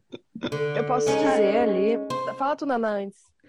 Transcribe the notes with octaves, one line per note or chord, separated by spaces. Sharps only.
D3
G#3 C#4 D#4
C5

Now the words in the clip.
Eu posso dizer ah, ali. Fala tu, Nana, antes.